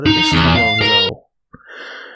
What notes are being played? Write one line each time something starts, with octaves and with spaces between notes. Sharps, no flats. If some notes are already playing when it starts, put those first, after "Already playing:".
D#4
E2
F5
A#4